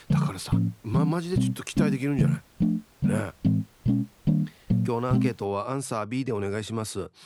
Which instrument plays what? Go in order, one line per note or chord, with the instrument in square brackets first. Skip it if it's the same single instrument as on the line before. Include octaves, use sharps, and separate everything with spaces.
[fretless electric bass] D3 F3 G#3
A2 F3 A#3 C#4
E3 G3 C4
B2 G3 C4
D3 G3 A#3 C#4
C#3 E3 A3
F3 A3 D4
D3 G3 A#3
A2 E3 G#3 C4
B2 G#3 C#4
D#3 G3 A#3 D4
A#2 F#3 A#3
B2 G#3 C4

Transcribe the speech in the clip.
だからさまマジでちょっと期待できるんじゃない？ね。今日のアンケートはアンサー B でお願いします。